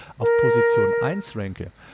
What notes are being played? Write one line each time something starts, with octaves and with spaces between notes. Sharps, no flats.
A#4